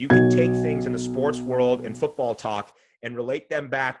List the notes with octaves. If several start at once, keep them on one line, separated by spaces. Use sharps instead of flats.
B1 F#3 G#6